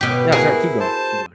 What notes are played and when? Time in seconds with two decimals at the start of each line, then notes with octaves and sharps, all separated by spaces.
0.01 B2 G4 D6
0.17 B4
0.32 E4 F#4 G#4 A#4
0.80 C5 A5